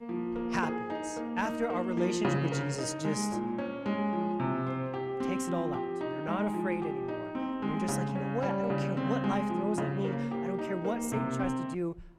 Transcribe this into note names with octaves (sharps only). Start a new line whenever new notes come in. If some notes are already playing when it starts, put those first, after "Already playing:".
Already playing: A#3
F3
A#3
G#4
D#4
A#3
D#4
A#3
F3
C#3
A#4
D#4
G#3
A#2
C#4
G#3
F3
C3
C5
G4
C4
F3
G4
D#4
G#3
F3
G4
D#4
C4
G#3
C#3
C#4
G3
C#3
C4
G#3
F3
C#3
A#3
G4
D#4
A#3
C3
C4